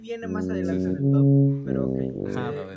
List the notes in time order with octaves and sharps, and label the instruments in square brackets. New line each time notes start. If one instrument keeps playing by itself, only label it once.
[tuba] F#2
C#3
C2
G1